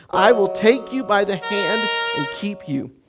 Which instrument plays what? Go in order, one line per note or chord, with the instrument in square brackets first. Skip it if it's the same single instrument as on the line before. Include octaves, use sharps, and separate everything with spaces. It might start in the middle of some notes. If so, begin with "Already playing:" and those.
[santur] F#3 D#5
[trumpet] A#4